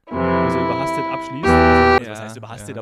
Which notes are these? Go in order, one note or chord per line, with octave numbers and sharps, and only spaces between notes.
F2 C3 E3 E4
E2 E3 G4